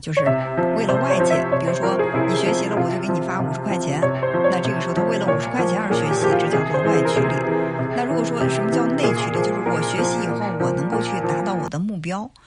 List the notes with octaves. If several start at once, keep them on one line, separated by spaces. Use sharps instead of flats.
C#5
C3 E5
F3
C3 C5
C#5
F3
E5
C3 C#5
C5
F3 A#4
G#4
C3 E4
F3
C3 F4
F3
C3
F3
C3 C#5
C5
F3
C#5
C3
F3
A#2 C#5
F3
A#2 G#4
G4
F3 G4
F4
C3 G#4
C5
E3
G#4
A#4
C3 G#4
E3
C3
E3
C3 G4
E3
A#2 G#4
F3
A#2 A#4
F3
A#2
F3
A#2
F3